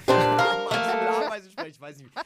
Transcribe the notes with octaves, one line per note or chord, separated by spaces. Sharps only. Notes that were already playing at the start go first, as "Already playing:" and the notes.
A#2 D4 G4 B4 C5
A#4 F5
A3 A#3